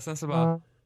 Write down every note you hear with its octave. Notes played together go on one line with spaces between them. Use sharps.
E3